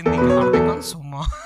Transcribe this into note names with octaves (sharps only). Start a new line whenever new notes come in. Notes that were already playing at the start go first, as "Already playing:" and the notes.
E2 A4
B4
B2
C#5
F#3 B4
E2 A4